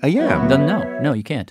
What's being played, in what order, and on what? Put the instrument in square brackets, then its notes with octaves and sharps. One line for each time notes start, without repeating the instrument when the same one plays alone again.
[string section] F#3 B3 F#4 [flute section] C#5 E5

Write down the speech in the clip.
I am. Then no, no, you can't.